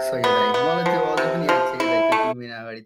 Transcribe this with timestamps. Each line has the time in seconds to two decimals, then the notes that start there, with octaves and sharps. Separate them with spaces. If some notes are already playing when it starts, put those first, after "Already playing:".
Already playing: C3
0.24 B3
0.54 B3
0.86 F3
1.17 C3
1.49 F3
1.80 E4
2.12 A3